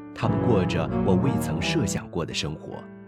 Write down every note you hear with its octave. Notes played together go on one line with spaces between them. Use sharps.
A#1 F#2 C#3 E3 F#3
A#1 A#2 F#3 A#3
D#2 A#3
E3 G3